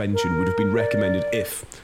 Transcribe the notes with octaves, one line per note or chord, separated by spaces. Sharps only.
A#4
D5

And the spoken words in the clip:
would have been recommended if